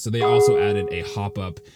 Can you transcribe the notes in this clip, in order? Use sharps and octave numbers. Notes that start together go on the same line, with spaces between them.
G#4 F#5 B5 D#6